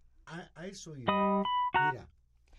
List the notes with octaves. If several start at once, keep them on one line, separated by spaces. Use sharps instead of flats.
G3 D#5 B5 D#6
B5
F#4 A#5 F#6